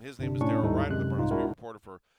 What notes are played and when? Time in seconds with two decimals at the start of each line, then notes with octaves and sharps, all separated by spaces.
0.19 G1 C3 D4
0.41 A2 C#4 D4 C#6
0.63 D#2 G#2 G3 D#4 E4 A4
0.89 F#2 C3 G#3 F#6
1.18 C2 G#2 D#4 F4
1.31 G#3 D4 E4 F#4 A#4